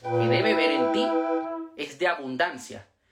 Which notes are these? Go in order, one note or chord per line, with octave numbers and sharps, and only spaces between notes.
A#2 B4 G5
E4